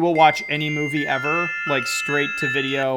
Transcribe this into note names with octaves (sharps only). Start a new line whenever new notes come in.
C7
F7
A6
F6
E7
E6
E7
G#6
A6
F7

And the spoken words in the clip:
will watch any movie ever, like straight to video,